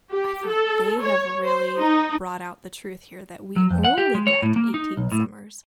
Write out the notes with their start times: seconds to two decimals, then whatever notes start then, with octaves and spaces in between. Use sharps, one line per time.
0.13 G4
0.48 A4
1.01 C#5
1.44 C5
1.78 D#4
3.56 F#3
3.70 F2
3.84 F#5
3.98 G4
4.15 G#3
4.27 C#5
4.42 A2
4.56 A#3
4.74 D#4
4.97 B1
5.12 A2